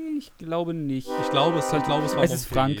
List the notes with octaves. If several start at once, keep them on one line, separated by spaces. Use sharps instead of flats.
C4 D#4 G4 B4